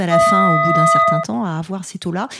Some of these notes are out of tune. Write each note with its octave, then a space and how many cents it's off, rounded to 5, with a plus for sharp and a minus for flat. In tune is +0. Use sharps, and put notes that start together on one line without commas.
E5 +20 D#6 +0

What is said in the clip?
à la fin au bout d'un certain temps à avoir ces taux-là.